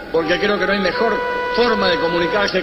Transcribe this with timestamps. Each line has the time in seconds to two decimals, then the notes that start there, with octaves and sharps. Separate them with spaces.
0.21 G4
0.56 G#4
0.92 B4